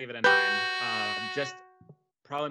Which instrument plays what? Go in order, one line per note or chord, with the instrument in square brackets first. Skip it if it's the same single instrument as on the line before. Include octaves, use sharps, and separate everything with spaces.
[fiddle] F#4 [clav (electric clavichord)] G4 B4 [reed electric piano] G6